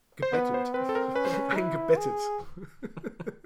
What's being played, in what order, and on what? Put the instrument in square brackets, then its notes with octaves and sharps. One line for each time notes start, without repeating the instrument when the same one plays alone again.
[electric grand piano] C5
[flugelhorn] B3 [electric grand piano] B4
[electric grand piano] C5
[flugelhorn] C4 [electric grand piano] B4
[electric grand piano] A4
A#4
[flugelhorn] C#4 [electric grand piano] B4
[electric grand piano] C5
B4
[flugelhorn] E4
G#4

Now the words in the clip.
gebettelt. Eingebettet.